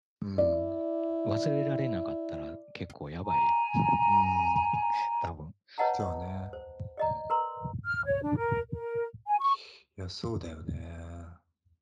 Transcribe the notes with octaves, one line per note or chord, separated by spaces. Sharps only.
E4 D5
G#5 A#5
B4 C#5 D#5 F#5 A5 A#5
C5
D5 D#5 A#5
A#4 B4 A#5 C6
F6
C#5
D4
A#4
A#4
G#5
C#6